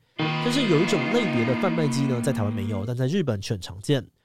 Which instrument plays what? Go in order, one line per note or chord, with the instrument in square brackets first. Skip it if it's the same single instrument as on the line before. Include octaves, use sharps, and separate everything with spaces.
[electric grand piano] D#3 [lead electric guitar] A#3 B4 [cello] D#4 F4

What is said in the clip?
像是有一种类别的贩卖机呢，在台湾没有，但在日本却很常见，